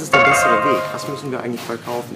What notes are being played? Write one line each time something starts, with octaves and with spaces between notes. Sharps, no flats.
C#5 F5
F5
C5 D#5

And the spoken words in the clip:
ist der bessere Weg, was müssen wir eigentlich verkaufen.